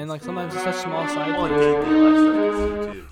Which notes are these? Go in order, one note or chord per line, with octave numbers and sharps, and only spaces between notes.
B3
F#3
D4
D3
D#4
G#3